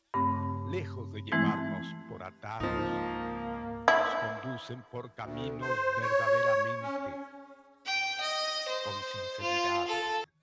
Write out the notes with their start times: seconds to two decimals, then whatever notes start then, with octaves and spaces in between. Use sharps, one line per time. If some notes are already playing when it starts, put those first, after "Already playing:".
0.14 G2 C#3 A3 C4
1.32 E3 G#3 A3 C4 E4
2.60 C#2 G#2 F3 A#3 C4 D#4
3.88 E4
5.20 D2
5.61 C5
6.01 C#5
6.82 C#4
7.86 G5
8.21 D#5
8.68 C5
9.41 F4
9.87 A4